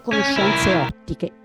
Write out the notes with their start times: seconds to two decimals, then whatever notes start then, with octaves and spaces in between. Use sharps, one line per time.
0.13 C#4
0.37 E4 A#4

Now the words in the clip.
conoscenze ottiche,